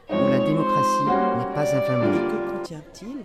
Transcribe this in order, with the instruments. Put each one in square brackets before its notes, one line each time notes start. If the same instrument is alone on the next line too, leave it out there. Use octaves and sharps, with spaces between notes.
[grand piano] F3 G#3 C4 D#4 [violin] C#5
[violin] C5
[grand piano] G3 A#3 C#4 F#4
[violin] D5
[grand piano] D3 G3 A#3 D4 F4